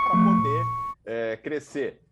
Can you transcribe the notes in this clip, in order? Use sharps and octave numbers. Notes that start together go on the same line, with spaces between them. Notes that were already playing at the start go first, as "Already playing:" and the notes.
Already playing: C#6
F3 A3
A#2